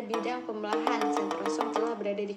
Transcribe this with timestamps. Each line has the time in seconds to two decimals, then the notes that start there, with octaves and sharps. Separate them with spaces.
0.14 E3
0.73 D#3
0.87 D3
1.01 D3
1.17 D#3
1.31 E3
1.46 D#3
1.61 D3
1.76 D#3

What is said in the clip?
bidang pembelahan, sentrosom telah berada di